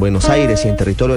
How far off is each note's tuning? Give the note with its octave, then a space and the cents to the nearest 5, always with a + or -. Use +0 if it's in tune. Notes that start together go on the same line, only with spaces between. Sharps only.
D#4 -20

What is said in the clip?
Buenos Aires y en territorio